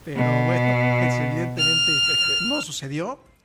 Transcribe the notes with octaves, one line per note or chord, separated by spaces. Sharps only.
B2
F6